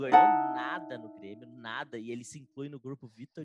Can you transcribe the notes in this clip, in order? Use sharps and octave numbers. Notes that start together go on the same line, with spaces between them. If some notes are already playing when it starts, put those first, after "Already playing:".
D#4 E4 F#5 A5